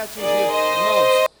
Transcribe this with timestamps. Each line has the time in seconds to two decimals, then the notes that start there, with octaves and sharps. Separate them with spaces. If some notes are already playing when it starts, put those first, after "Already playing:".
0.20 A#3 D#4 G#4 D5
0.53 C5 D#5